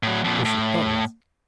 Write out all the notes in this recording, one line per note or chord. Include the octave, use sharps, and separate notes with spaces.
A2 F#3
F2 A#2
A2